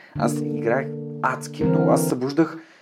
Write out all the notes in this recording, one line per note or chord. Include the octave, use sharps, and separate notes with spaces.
D3 A#3
D3 E3 C4 A#4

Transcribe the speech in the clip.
Аз играх адски много. Аз събуждах